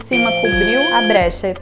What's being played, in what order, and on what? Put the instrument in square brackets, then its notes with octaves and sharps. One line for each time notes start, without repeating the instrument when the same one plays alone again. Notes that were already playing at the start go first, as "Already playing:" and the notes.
[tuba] F3 [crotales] D7 G7
[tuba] F3 [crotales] G#6
[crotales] D7 G7